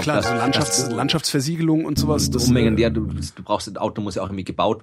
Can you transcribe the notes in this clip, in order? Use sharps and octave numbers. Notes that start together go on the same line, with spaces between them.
A#4 C#5 F5 G5
E2 C#3 A3 C#4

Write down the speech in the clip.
Ja klar, so Landschafts-, du, Landschaftsversiegelung und sowas. Und das, Unmengen, äh, ja, du, du brauchst, ein Auto muss ja auch irgendwie gebaut